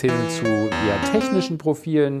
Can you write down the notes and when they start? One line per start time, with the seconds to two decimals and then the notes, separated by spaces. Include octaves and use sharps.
0.08 E3
0.45 C#5
0.72 E2
1.03 C#4
1.21 C4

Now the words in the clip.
hin zu eher technischen Profilen.